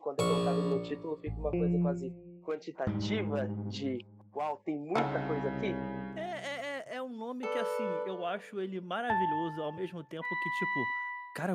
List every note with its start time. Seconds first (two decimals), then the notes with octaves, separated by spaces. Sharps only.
0.19 A#1 C#6
1.27 A1
1.53 F3
2.87 G#2 G3
4.95 C2 C#3 D#4 F4 A4 F#5
7.43 A4 B4 D5
9.10 A5
10.23 B5